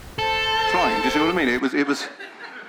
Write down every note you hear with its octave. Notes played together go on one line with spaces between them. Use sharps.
A4 C5 A5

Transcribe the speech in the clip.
trying. Do you see what I mean? It was, it was